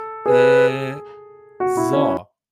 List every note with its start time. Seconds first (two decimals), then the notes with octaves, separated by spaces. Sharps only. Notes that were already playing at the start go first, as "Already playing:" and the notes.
Already playing: A4
0.26 G#4 B4
1.60 F#4
1.77 E4
1.93 C#4